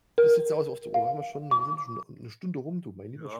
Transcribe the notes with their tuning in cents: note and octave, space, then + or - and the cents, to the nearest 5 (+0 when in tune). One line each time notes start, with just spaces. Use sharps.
A#4 +15
F5 +15
D6 -40